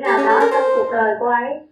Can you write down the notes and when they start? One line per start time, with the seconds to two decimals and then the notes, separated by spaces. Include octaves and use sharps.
0.06 G4
0.18 C#4
0.29 A4
0.40 A#4
0.52 C5